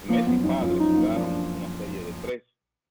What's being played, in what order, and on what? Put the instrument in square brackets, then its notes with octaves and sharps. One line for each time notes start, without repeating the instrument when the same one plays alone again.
[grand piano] F3 [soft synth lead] A#3
[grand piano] F#2 [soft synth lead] B3
[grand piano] F#2 [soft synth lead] D#4
[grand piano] F#2 [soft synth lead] F4
[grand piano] F3 [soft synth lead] D#4
[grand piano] A#3
[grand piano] F3 [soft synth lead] D4